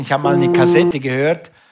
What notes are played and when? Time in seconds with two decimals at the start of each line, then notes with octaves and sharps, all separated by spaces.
0.24 F3
0.53 F3